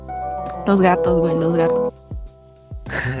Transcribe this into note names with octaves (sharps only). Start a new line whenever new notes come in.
F#5
D5
F#3
F3
F#2
E3
C#4
A2
B3
G#3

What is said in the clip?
Los gatos, güey, los gatos.